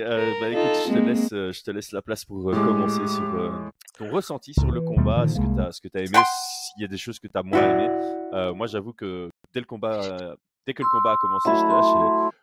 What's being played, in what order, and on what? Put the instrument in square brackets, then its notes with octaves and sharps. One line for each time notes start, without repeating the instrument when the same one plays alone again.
[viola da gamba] A#4
D#4 F4 A4
G#3 A#3 C4
[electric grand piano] A2 G#3 [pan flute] G4
[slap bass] C#2 A2
E3
D#2 B2 G3 A3
A#2 D3 D#3 F3
C2 G#3 A#3
[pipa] F#5 G5 B5 C6
[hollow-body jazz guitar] E4 F#4 D5
[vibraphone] C6 E6
[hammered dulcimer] F#3 A3 E4 [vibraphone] E5
[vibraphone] C6